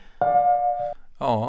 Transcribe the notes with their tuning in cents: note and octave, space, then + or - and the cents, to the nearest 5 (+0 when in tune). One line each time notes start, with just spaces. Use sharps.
D5 +10 F5 +40